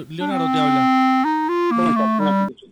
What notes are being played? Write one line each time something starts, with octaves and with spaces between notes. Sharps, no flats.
D4
C4
D#4
F4
A#3
A3
G3